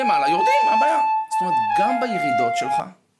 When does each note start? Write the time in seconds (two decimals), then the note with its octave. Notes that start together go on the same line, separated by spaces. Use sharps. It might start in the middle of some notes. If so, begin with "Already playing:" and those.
Already playing: G#5
0.36 A5
0.93 A5
1.31 A5
1.50 A5
1.69 G#5
1.87 F5
2.07 F5
2.64 G#5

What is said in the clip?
למעלה, יורדים, מה הבעיה? זאת אומרת, גם בירידות שלך,